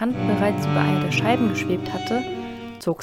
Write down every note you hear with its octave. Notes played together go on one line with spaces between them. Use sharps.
G2 A#2 F#3
D3
G2 B2 D#4
F#4
A#3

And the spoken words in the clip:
Hand bereits über einer der Scheiben geschwebt hatte, zog